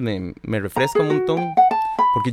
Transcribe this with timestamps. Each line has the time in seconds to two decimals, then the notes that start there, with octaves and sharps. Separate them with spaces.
0.76 A#5
0.95 G#4
1.10 F#4
1.37 G5
1.57 F#5
1.71 A5
1.99 B5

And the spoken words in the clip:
me, me refresca un montón. Porque